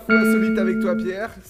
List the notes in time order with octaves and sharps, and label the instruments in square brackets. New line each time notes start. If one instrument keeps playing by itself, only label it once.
[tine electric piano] A3 F6 C#7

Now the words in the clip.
foi solide avec toi, Pierre.